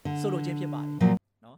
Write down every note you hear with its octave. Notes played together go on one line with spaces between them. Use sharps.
D3
A#2 F3 F#3